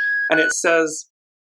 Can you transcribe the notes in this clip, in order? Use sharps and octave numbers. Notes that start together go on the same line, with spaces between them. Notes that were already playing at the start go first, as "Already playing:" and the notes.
Already playing: G#6
F#6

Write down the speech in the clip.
And it says,